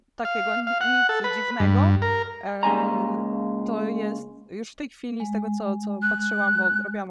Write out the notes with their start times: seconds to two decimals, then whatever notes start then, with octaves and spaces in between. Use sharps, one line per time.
0.25 F5
0.67 F5
0.81 F#5
1.09 A4
1.24 B4
1.60 G2
2.02 A#4
2.63 C#3 G#3 A#3 G#5 A#5
5.20 G#3
6.02 F#6